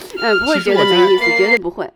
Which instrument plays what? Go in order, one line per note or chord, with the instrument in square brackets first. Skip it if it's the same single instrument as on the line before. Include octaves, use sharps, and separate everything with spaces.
[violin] F6
B5 A6
A#3 C7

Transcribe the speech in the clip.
呃，不会觉得没意思，绝对不会。